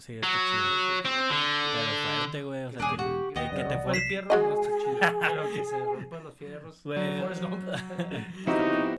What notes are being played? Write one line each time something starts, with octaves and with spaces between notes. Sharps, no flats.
F#3
C4
D3
E1 D4 G#4 D6
F#4 G4
D#2 B3 D#5 G5
F#2 C#3 C#4 D5
C2
B6 C7 E7
G#3 F#4 G#4 D#5
F#3
F3 B3 C4 D#4 E4 F#4 G4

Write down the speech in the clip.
sí, está chido. No está chido. Pero es fuerte, güey. O sea, se que, que que, se te que te rompa el fierro no está chido. pero que se rompan los fierros Güey. de Forrest Gump está muy bien.